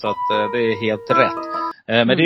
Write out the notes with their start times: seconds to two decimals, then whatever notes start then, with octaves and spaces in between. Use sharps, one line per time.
0.06 B5
0.33 A#4
1.10 E4
1.37 D#5
1.54 E4